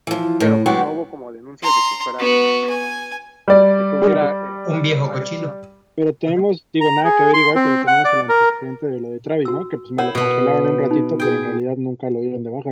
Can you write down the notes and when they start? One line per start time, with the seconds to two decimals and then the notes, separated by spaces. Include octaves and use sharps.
0.07 E3 F3
0.40 A2
0.66 F#3 G#3 B3 C4 F#4 G4
1.63 A#5 C6
2.19 B3 F#4
2.69 G#5
3.48 G3 D5
6.81 A#5
7.04 G#4
7.34 C6
7.56 C4
7.87 F#5
8.05 D5
8.29 A#4
9.45 F#4 E6
9.98 E4 A#4 C#5 F#5
10.15 B2 B3
10.64 C#5
10.91 D#4
11.20 G#4 G5